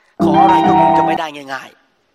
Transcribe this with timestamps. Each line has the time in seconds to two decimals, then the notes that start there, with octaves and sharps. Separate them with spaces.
0.20 G2 E3
0.34 G5
0.48 A#5
0.63 G2 E3 F#5
0.79 E5
0.93 A#5